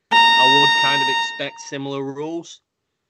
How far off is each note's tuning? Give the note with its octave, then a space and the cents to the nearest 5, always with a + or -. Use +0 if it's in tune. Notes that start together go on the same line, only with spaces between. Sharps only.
A#5 -15